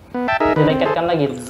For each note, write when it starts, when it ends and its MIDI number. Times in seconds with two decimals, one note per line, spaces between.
0.14 0.27 59
0.28 0.37 76
0.28 0.37 79
0.28 0.37 81
0.40 0.53 63
0.40 0.53 68
0.40 0.53 70
0.40 0.53 76
0.56 0.68 51
0.56 0.68 71
0.70 0.85 60
0.85 0.94 68
0.85 0.94 69
0.85 0.94 72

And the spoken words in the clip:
Dilengketkan lagi